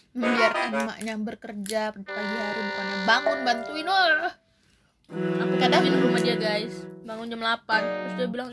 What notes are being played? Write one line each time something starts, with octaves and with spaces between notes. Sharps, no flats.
D3 E3 F3 G#3 B3 D#4
D#2 F4 F#4 A#4
C4 E4 F4 G4 D#5
C#3
G3 D4 C5 A#5
E5 F5
E3 F#3
F#3 A#3 D#4 G4 G#4 D5 F#5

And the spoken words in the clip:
membiarkan maknya bekerja pagi hari bukannya bangun bantuin oh aku Kadang- rumah dia guys bangun jam 8 terus dia bilang